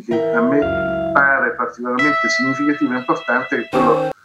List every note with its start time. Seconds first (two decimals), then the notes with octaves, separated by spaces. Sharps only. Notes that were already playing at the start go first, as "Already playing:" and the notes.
0.11 E3 E4 A#4 E5 G5
0.62 C#2 F#2 F5
1.99 E5
3.73 D#3 C#4 A4 C5